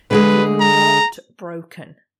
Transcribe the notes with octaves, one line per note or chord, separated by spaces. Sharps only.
D3 G#3 G#4 B4
A#5